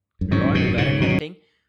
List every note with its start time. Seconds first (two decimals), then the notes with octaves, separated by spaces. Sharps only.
0.21 F#2
0.31 G#2 D#3 F#3 C#4
0.54 F#2 B2
0.77 G#2 C#3
1.01 B2 D#3 F#3 C#4